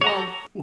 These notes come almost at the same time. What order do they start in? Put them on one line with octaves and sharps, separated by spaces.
C#5 F#4 A#5 G4 A4